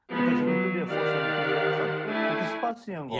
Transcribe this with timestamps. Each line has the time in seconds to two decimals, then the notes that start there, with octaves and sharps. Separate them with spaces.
0.11 F3 G#3 B3
0.46 F#3
0.89 D#3 G4 C5 D5 F5 F#5
2.05 A3 D4 E4 G#5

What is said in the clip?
porque a juventude é a força motriz da nação. O que se passa em Angola...